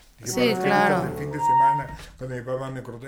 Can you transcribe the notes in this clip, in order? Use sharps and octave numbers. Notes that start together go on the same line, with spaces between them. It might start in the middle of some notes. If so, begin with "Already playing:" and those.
F#3
D2
A#5